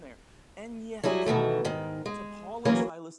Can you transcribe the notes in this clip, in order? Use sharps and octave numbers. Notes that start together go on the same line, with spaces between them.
F#3 G3 E4 G#4
B2 D#3 E3 A3
G#2 D#3
G#3
E3 F#3 A#3 C#4 G#4